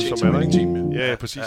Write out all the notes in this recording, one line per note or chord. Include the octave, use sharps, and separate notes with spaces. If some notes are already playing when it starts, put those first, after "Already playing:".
Already playing: F4
F2 D3
F2 F4
D3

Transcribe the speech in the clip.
som, er der. Ikke? Ja, ja, præcis.